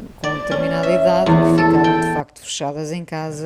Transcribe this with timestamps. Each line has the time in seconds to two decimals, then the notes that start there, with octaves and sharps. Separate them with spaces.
0.24 D5
0.51 C#4
0.83 E5
1.26 E2
1.58 A4
1.84 G5